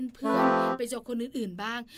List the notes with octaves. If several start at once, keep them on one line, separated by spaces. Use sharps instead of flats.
F3 A3 C4 G4 B4